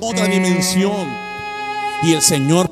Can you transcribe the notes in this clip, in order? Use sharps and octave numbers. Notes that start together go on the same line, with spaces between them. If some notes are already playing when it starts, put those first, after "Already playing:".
F#3
G#4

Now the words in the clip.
otra dimensión y el Señor